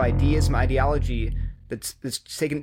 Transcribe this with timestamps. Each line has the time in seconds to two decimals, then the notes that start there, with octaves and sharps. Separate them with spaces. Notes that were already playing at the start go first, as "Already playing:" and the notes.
0.01 F1 E2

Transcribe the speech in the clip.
ideas, some ideology that's, that's taken,